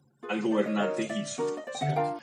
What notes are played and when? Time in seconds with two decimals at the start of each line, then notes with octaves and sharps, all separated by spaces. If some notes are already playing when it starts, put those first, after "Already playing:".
0.23 F4 G#4 B4
0.51 C5 D5
0.66 C#5 D#5
0.80 D#4 F#4 A#4 C#5 D#5
1.09 D5 E5
1.38 D4 F#4 A#4
1.57 D#5
1.67 C5 D5
1.75 G5
1.81 E5 F#5
1.96 D4 F4 A#4 F5 G5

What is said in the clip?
al gobernante egipcio, ¿cierto?